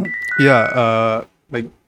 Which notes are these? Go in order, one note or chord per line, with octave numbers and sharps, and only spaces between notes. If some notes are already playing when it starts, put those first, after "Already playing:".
B6
A#6
B6
F#6
C#7